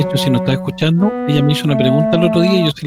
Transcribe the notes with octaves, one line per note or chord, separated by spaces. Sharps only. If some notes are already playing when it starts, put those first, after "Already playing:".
Already playing: F#3
B3
A3